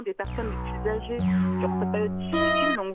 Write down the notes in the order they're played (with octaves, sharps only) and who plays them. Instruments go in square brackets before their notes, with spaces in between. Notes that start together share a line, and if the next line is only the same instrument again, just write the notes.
[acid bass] B1
[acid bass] F#2 [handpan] F#3
[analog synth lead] E4 [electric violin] D#5